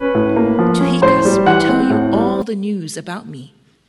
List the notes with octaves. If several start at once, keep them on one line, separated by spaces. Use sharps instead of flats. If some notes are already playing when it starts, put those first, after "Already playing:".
Already playing: C#4 B4 B5
A2
A#3
F3
C#4
A2 C5 C6
G3
E3 F#5 F#6
C4
A2
G3